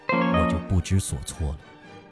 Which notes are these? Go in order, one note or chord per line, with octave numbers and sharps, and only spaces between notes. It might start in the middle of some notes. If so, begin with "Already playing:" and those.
F3 A#3 C#4 C5
C#5
D#5